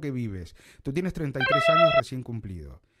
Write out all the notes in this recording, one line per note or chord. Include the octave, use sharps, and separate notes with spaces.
G5
C5
E5